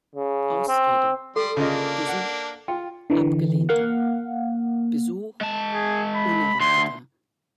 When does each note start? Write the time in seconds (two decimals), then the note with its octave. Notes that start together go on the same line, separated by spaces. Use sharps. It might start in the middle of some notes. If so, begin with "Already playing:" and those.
0.15 C#3
0.68 C4
1.36 G3 A4 C6
1.57 C#3 A#3 D4 F4 D#5
2.07 F#5
2.68 F4 G5
3.10 D3 E3
3.69 A#3 F5 F#5
5.41 G#3 A5
5.74 G#4
6.15 B5
6.60 D2 C6